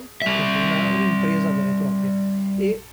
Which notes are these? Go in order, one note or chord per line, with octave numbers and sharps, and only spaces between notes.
G3 E5